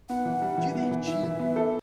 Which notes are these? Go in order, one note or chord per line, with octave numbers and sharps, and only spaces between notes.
B3 F#5
E3
G3
E3
B3
E3
E4 E5
E3
B3
A4